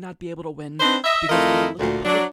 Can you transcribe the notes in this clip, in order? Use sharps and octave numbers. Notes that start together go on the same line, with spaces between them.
C4 D4 D#4 B4 C5
D#5 E5
F2 A3 E4 F4 A#4 D#5
D2 A#2
F#3 D4